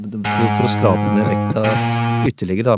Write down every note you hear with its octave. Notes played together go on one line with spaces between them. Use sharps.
G#2
A#2